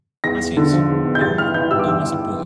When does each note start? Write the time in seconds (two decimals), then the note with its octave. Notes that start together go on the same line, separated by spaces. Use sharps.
0.24 E2 A#6
0.40 E2
0.57 D3
0.73 F3
0.89 E2
1.05 E2
1.15 G6
1.21 G2 A6
1.38 E3 F6
1.54 E3 G6
1.71 G2 E6
1.79 D6
1.87 G2 E6
2.04 E3